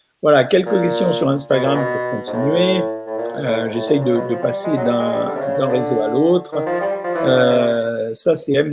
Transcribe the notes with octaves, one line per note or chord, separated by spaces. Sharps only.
A#2
B2
A#2
B2
G#2
A2
A2
A#2
A#2
A2
G#2
A2
A#2
C#3
B2
F3
G3
G#3
F#3
G3
G#3
G3
D3
C3
C#3
C#3
D3
D#3
F3
G3
F3
E3
D3
C#3
C3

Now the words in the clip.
Voilà, quelques questions sur Instagram pour continuer. Euh, J'essaye de, passer d'un réseau à l'autre. Euh, ça, c'est M.